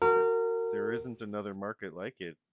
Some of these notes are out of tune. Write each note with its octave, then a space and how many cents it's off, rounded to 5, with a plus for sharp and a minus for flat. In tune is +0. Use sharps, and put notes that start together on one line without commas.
F#4 +0 A#4 -30